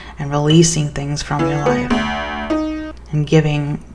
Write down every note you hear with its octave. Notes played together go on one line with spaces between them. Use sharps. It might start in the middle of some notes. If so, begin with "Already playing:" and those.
F#7
E3
B3
D2
D#4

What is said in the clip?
and releasing things from your life and giving